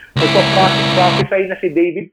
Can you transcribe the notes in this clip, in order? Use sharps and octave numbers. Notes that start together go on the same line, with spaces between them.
C#2 E4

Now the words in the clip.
Nagpa-prophesy na si David